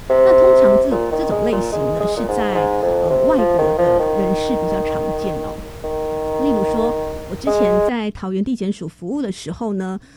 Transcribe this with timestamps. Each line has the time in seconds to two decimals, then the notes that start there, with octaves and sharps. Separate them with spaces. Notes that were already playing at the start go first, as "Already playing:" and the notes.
0.10 C3
0.91 A#2
1.12 D#3
1.32 G#3
1.52 A#2
1.73 G#3
2.01 G#3
2.17 A#2
2.29 G#2
2.55 G#2
2.82 F2
3.10 C3
3.38 F3
3.59 D#3
3.78 F3
3.99 D#3
5.84 D#3
7.47 G#3